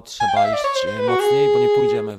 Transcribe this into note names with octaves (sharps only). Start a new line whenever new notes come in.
G#5
G5
F5
E5
D5
C#5
C5
C5
B4
F#4
G#4